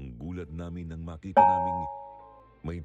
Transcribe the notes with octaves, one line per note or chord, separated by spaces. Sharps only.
C#5 G#5 A#5